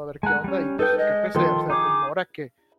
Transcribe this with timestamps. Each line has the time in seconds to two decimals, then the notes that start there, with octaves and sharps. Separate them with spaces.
0.23 G#3 F#5 G#5 A#5
0.44 G3 C#4
0.79 D#4 A4 B4 G5
0.98 G#3 D#5
1.35 D#3 F3 A4 C6
1.70 D#4 G#4 D6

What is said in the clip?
De ver qué onda. Y pues creo que se, se rumora que,